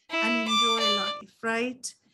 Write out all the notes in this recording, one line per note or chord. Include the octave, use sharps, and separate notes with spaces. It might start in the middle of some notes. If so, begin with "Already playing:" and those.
E4
D6
D5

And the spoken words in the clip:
and enjoy life, right?